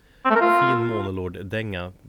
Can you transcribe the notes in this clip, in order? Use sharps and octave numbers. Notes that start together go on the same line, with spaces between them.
C4
A3
A#4
F4